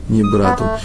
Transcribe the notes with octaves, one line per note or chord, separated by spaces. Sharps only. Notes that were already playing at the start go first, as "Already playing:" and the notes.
D#6
B3
A3